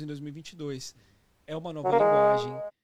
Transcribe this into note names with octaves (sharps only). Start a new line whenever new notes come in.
F#3
A#3
G#3